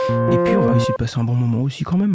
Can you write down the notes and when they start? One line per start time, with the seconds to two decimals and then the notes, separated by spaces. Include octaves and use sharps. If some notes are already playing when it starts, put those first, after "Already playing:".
Already playing: C5
0.09 A#2
0.28 F3
0.48 A#3
0.68 A#2